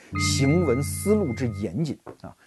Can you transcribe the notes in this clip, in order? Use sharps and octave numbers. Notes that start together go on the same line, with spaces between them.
F#2 D3 G#3 D#6 C7